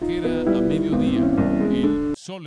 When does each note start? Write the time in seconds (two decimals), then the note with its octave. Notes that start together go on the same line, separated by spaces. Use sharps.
0.02 D#4 F4
0.24 B3
0.47 G3 E4
0.70 D#3
0.92 G#1 B3
1.07 C4
1.16 E3
1.23 C#4
1.38 C2
1.61 G#3
1.83 D3 D4